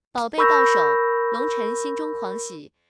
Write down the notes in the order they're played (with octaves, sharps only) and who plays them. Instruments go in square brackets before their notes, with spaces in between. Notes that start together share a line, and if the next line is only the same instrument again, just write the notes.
[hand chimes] A#4 B5 C#6 E6 G6 A#6